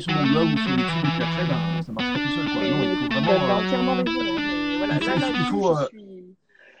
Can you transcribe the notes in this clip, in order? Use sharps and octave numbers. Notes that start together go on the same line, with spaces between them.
F#3
A3
A3
F#3
F#3
E3
E3
E3
B3
D4
D4
A3
F#3
E4
D4
E4
D4
B3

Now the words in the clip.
sur mon blog ou sur YouTube et puis après, ben, ça marchera tout seul. Quoi. non, il faut vraiment. Tu as euh, entièrement raison. Hein, mais voilà, là, là, il faut, je suis